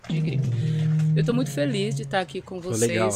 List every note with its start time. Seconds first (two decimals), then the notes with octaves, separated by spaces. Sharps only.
0.10 D#3
0.27 C3
0.44 A#2
0.61 D#3
1.30 C#3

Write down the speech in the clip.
De gripe. Eu estou muito feliz de estar aqui com vocês.